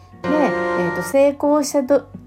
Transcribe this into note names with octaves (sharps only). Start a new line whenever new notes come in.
F#3 D4 F4 A#4 C5